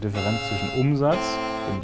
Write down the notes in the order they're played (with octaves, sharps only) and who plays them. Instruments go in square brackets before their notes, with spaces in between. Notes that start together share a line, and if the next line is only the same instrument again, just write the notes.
[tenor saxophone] C#3 [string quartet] F5 E6
[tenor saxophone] A2 [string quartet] C4